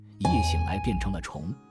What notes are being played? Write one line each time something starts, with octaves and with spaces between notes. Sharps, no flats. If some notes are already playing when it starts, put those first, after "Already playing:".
E2 G#5
A#1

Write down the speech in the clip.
一夜醒来变成了虫，